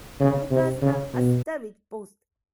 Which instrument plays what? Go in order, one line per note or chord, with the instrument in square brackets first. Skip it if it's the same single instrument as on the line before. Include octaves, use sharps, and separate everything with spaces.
[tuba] C#3
C3
C#3
B2